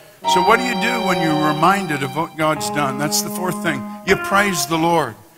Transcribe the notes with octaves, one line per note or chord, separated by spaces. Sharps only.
F#3 E5 G5 A#5
G#3
F4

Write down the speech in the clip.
So, what do you do when you're reminded of what God's done? That's the fourth thing. You praise the Lord.